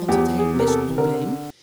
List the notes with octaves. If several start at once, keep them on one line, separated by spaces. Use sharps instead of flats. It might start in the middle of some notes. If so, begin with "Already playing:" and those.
Already playing: F3
E2 G4
G#4
C3
A#4
A4
D3 A#4